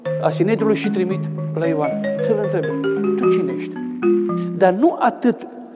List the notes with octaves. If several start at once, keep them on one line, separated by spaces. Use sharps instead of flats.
D#3 C5
D#3
C#4
G#3
D#3
D#3
C#4 C#5
D#5
G#3
C#5
D#3 B4
C5
D#3 C5
A#4
C#4
G4
G#3
F#4
F3 F#4
D4
B3
G#3 F4
F3